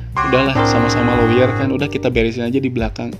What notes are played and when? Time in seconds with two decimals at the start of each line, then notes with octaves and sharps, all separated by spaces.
0.17 F#4 G4 C#5 C6 D6
0.55 A2 C4 D4 F#4 G#4 A#4 G5 C6